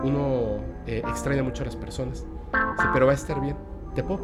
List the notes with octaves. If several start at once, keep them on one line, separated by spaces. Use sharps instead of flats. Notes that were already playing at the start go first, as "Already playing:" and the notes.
Already playing: C4 E4
A#3 D4
A3 C4
F3 A3
G3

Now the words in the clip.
uno eh, extraña mucho a las personas. Dice, pero va a estar bien. ¿Te puedo